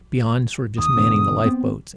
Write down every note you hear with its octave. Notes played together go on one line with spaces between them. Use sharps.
D#2 D#6
E2 B2 D3
B3 C4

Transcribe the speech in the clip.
beyond sort of just manning the lifeboats